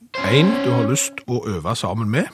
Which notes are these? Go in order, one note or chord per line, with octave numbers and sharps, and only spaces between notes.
C#4 C5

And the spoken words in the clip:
en du har lyst å øve sammen med.